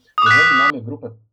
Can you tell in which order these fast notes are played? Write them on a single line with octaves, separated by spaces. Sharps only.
D#6 D6 F#6 B6